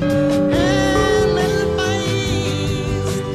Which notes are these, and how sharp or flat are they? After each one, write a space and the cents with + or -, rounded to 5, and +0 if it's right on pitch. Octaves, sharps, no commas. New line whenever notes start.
D4 +0 C#5 +0
G#4 +40 D6 +0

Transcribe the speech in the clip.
en el país